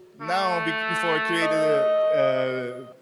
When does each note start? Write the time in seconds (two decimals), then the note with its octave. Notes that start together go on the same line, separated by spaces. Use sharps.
0.22 A3
1.42 D#5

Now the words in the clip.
now, before I created a, a